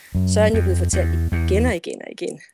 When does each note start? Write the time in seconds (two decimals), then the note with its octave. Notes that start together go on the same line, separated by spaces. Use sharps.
0.15 F#2
0.54 F2
0.93 E2
1.32 E2